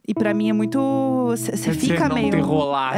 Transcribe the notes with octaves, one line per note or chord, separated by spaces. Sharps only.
B2 A3 E4
B2 A3
B2 A3
B2 A3
E2 D#3 F#3 D#4
E2 D#3 F#3 C#4
C#4
D#3 F#3 C#4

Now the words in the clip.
E pra mim é muito. Você fica não meio. ter rolado.